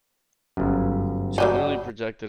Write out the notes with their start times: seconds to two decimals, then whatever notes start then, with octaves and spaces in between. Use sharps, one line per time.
0.57 G1 F#2
1.38 F#3 G3 D#4